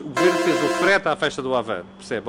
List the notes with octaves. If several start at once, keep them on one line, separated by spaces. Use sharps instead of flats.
E4 F4 C5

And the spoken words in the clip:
O Governo fez o frete à festa do Avante, percebe?